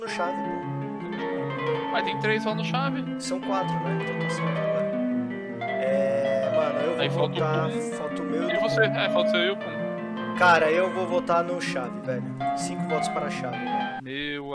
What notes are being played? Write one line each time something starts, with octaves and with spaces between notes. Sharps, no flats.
G#3 A4
C#4
F3
C#3
G#3
F3
A4
C#4 A#4
C#3
C5
C#3 B4
A#4
C#4 A4
G#3
C#3
A3
E3
E3
C4
C4
C4
C4 A4
E3 A4
E3
G4
A3 B4
E3 B4
C5
E3 C#5
D5
G3 D#5
G3
B3
A#2
G3
A#2
F5
G3 E5
G3
A#2
A#2 E5
A#2 D#5
D#5
B3 D5
F#3 B4
C#3
F#3
C#3 A#4
A#3
A#3
F#3 D5
C#4
A#3
D#5
C#4 E5
C#3
C#4
A3 D#5
A3
A3
A#2 D5
F3
A3
A#2 C5
A#2 B4
F3 B4
C#5
A3 C5
A#2
C4
F3
C#4
F3
G#3
C3
C3
C#4 F5
F3
F3
F5
G#3 F#5
F3
C3
B3 G5
G#5
G#3
G5